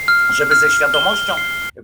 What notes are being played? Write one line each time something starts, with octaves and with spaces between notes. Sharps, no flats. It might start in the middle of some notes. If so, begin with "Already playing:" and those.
Already playing: C7
F6
F6
G7
C7